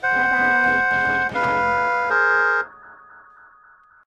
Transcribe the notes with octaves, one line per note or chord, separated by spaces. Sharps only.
C5 F#5
B4 F5
G#4 A#4 C5